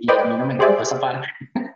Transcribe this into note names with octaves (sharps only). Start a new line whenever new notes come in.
B4 C5 D5 D#5 G5
G4 G#4 C5 D5 E5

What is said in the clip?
y a mí no me encantó esa parte.